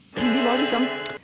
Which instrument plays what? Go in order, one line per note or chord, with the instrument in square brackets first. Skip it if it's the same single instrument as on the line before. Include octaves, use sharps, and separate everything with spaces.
[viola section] D3 C4 E5 [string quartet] G#4 F#6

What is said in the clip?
de var liksom